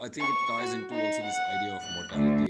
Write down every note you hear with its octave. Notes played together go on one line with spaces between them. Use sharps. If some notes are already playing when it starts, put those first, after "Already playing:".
C#6
F#4
D#4
F#5
F#6
D2